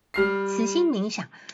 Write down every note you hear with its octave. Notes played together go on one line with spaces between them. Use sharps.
G3 F6 C7